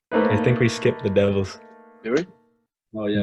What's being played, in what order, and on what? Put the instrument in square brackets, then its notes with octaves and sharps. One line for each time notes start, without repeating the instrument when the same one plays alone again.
[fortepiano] A3 A#3 D#4 B4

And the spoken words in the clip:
I think we skipped the Devils. Do we? Oh yeah.